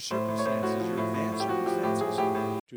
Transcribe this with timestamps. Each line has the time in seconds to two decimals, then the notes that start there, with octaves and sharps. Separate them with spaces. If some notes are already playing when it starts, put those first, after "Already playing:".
0.11 A2 C5
0.28 A2
0.38 C#5
0.45 A2 C5
0.63 A2 F#4
0.80 F3
0.97 A2
1.14 A2
1.32 A2
1.40 G4
1.49 F3 F#4
1.66 F3 G4
1.83 A2 G4
2.01 A2 G#4
2.18 A2 G4
2.35 A2